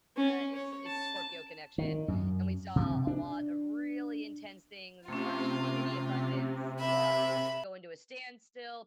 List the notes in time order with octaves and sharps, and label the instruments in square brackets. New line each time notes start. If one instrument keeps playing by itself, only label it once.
[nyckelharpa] C#4
C#5
A5
[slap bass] D#3
F#2
C3 F3
D4
[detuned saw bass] C3 [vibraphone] A3 C#4 [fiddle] F4
[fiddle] E5 B5